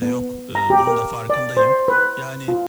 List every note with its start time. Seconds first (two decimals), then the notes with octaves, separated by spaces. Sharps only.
0.02 B3
0.55 A#5
0.70 G4
0.87 A#4
1.30 D5
1.57 C5
1.88 B4
2.48 F4